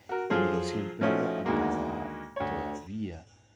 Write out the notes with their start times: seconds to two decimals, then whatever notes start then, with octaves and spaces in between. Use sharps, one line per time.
0.09 F#4 A#4
0.30 F3 F#3 F4 G#4 A4
1.01 F3 A3 C#4 D#4 E4 F#4
1.45 D2 D#3 G#3 A#3 F#4
2.36 D2 C#5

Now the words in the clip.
y miró si el perro andaba todavía